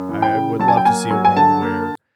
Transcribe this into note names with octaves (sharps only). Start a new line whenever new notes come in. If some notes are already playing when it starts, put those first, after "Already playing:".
Already playing: F#2
E3
G5
C#3
F#3 A5
G#5
G5
A#3 G#5
F#3
G#5
D3 A5
A#3